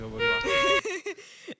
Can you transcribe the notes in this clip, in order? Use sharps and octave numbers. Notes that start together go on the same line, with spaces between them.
A#4
C#5